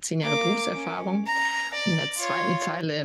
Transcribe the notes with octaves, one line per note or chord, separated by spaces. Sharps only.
A#3 D6
C#4
A#5
D5
F4 C#5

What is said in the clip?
zehn Jahre Berufserfahrung. Und in der zweiten Zeile